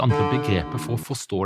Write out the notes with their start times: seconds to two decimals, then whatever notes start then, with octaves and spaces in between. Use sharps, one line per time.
0.08 D3
0.36 D3
0.64 D#2